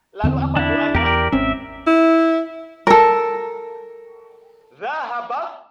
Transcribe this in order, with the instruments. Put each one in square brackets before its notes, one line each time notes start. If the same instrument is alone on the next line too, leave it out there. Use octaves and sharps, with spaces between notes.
[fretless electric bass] E2 D3 C4
[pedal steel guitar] D4 E4
[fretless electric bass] E2 [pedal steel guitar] G4 A#4 D5
[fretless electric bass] G#1 C4 C#4 [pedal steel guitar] E5
[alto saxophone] E4
[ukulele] A4 A#4